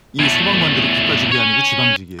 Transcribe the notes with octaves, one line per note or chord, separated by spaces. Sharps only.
E2 A3
C#5 G#5